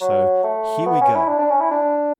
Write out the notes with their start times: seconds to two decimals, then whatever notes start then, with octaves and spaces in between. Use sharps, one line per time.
0.01 F#3
0.44 A3
0.86 B3
1.01 C#4
1.15 E4
1.28 D4
1.39 D4
1.50 C#4
1.61 E4
1.71 D4